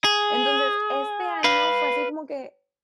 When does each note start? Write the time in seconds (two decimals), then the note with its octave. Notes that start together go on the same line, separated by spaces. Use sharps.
0.04 G#4
1.44 B4 F5